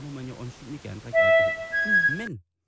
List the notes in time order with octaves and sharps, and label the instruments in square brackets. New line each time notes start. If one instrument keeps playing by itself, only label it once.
[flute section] E5
G#6